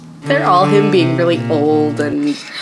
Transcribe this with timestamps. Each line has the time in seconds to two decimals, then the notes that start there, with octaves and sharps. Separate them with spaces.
0.24 D3
0.61 D3
0.98 C3
1.34 A#2
1.71 A#2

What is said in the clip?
They're all him being really old and